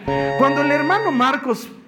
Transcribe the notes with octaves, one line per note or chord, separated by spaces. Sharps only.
C#3 A#5